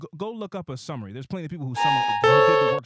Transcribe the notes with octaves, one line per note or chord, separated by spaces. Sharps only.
G#5 A#5
A4 C5 C#5